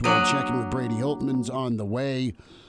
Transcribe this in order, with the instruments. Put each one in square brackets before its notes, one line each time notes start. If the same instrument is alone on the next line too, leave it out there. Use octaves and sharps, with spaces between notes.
[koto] F#3 D#5 [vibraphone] A#3 D4